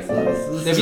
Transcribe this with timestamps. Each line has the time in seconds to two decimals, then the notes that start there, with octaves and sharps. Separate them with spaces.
0.09 A#2 F#3 A3 C4 D5
0.17 D#5
0.26 C5 D5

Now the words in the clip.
uns, ne? Es ist Der so.